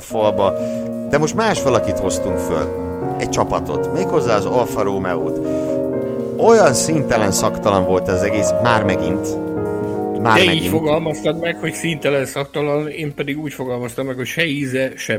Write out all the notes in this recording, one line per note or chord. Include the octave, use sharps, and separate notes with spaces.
A#2 D#5
C#5
A#2 D#5
A#2
A#2
F3
A#2
F2 C#5
D#5
F2 C#5
C5
F2 C#5
C5
F2 A#4
F2
F2
C#3 F#4
F2
F2
C#3 A#4
F3
C#3
C3
C3
C3
D#3 C#5
F2 D#5
C3 C#5
A#2 C5
A#2
A#2
C5
F3 C#5
A#2 C5
F3 C#5
F3 C#5
F3
C#5
F3
F#2 D#5
D#5
C#5
F3 D#5
C#5
F3
C5
G#2 A#4
G#2
F3
G#2 G#4
A#4
G#4
G#2
F#4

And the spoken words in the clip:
falba, de most más valakit hoztunk föl. Egy csapatot, méghozzá az Alfa Romeo-t olyan szintelen szaktalan volt az egész, már megint. Már Te megint. így fogalmaztad meg, hogy szintelen szaktalan, én pedig úgy fogalmaztam meg, hogy se íze, se